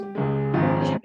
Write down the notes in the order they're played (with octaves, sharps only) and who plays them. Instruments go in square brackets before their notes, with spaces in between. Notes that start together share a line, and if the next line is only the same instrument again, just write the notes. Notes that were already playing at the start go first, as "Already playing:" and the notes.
Already playing: [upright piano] G4
[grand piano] C#2 C#3 G#3
[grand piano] A#1 G#2 D#3 G#3 [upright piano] F4
[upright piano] C4
C#4
C4